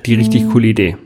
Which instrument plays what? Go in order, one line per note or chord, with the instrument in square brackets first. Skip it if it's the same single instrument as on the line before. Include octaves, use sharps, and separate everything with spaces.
[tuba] A3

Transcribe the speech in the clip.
die richtig coole Idee.